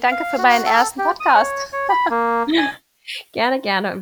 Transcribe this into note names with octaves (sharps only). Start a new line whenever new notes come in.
F5
F#4
A4
G4
D#6
C#5
C#5
B5
A#3
G#5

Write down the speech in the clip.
Danke für meinen ersten Podcast. gerne, gerne.